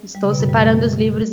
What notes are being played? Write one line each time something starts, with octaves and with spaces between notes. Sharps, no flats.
G3
C#3
B2
F#2
G3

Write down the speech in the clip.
Estou separando os livros